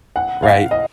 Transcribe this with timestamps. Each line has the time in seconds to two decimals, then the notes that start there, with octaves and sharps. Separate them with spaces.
0.16 F#5
0.43 F5
0.71 D#5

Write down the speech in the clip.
right?